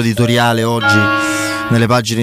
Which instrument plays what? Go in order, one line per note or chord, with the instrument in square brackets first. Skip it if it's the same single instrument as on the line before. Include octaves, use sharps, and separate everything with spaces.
[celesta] D5
[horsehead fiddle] D#4 [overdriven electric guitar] E4 C#5 [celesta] G#5 F6 G7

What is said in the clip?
editoriale oggi nelle pagine